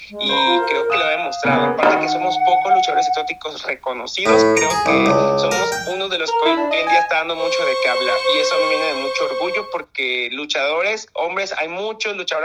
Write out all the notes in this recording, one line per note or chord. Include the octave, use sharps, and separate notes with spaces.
G#3
C5 A#5 B5
F4
A#4
F5 D#6 F#6 E7
C#3 A#3 B3
D#3 F#5
A2
A#5
G#4
C2
C#2
A#4
G5
A#4
E4
D4
D#5
G#5
C5 C#6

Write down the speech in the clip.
y creo que lo he demostrado. Aparte que somos pocos luchadores exóticos reconocidos, creo que somos uno de los que hoy en día está dando mucho de qué hablar. Y eso a mí me viene de mucho orgullo porque luchadores, hombres, hay muchos luchadores